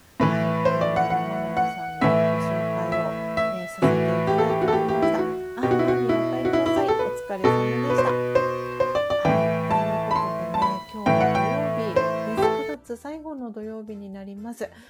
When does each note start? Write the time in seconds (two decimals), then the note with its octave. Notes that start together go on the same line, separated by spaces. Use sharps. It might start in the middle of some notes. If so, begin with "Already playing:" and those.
0.20 A2 E3 B4
0.65 C5
0.81 D5
0.96 F#5
1.10 F#5
1.57 F#5
2.01 A2 E3 E5
2.92 E5
3.37 E5
3.82 A2 E3 F#4
4.27 G4
4.38 A4
4.50 G4
4.62 F#4
4.68 A4
4.73 G4
4.89 G4
5.02 E4
5.18 F#4
5.63 B2 G4
5.71 F#4
5.79 E4
5.88 F#4
6.09 E4
6.45 F#4
6.53 E4
6.66 E4
6.76 G4
6.88 A4
6.99 B4
7.44 B2 A4
7.90 B4
7.98 C5
8.07 B4
8.35 C5
8.80 C5
8.95 D5
9.10 D5
9.25 A2 E3 G5
9.71 A5
10.11 B5
10.16 C6
10.54 A5
10.62 B5
11.06 A2 E3 G5
11.20 F#5
11.35 G5
11.96 C5
12.37 G4
12.42 A4